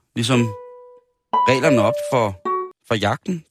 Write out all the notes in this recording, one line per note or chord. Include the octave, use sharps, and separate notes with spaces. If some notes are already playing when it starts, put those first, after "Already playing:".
B4
B5
D5
F#4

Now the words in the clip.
ligesom reglerne op for, for jagten.